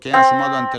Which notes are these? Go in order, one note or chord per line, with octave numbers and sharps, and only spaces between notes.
C4